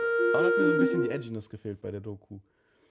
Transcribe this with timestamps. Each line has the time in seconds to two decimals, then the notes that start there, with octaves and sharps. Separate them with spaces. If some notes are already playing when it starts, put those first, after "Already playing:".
Already playing: A#4
0.19 F4
0.39 F4
0.59 D4
0.78 C4 A#4
0.91 F4